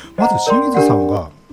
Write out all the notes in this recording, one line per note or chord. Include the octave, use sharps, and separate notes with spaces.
C5 D#5 F#5 A#5
A#4 D5 G5 C6
D4 G4 A#4 D5 F#5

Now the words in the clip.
まず清水さんが